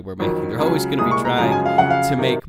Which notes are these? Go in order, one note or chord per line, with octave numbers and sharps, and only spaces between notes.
F2 D#3 F#3
C#2 C#3 F#3
C2 A#2 G#3 D#6
C#6
A#5
F#2 C#3 F3 G#3 A#5
G#5
F5
F2 C#3 F#3 F#5
F5
C3 D#3 F#3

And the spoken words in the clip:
we're making. They're always going to be trying to make